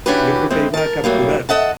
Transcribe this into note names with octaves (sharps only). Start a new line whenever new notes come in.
E3 C#4 D4 F#4 G4 B4
E3 G#3 C4
A#4 A5
A2 F#3 G3 A#3
A4 D#5 F#5 A5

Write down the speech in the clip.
yo creo que ahí va a capturar